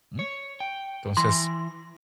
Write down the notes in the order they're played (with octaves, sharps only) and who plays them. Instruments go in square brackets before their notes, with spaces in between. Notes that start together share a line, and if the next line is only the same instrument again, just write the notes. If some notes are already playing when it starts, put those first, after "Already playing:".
[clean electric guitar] C#5
G5
[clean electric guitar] E3 [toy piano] C6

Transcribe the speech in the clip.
Entonces,